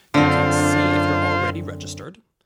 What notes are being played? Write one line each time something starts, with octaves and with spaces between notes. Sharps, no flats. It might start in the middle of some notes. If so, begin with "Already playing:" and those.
F#2 D3 C4 D4 F4 C5